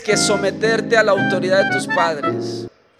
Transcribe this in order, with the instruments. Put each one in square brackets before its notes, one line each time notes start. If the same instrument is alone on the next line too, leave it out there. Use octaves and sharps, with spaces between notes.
[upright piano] F#2 D#3 G#3 C4 [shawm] F5
[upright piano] F#2 D#3 G#3 C4
[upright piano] C3 D#3 G#3 C#4 [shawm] G5
[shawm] G5
[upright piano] C3 D#3 G#3 C#4 [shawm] F#5
[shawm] A5
A#5
[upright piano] A#2 F#3 A3 C#4 E4 [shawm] E5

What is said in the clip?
que someterte a la autoridad de tus padres